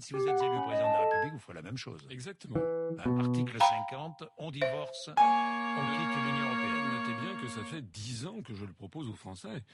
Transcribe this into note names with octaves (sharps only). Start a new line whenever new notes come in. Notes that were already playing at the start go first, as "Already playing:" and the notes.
G4
F#5
B5
C#4
D#5
A5
A4
G#6
E3
B2
F5 G5 A#5 B5
C5 E5
A#3 C#5 G#5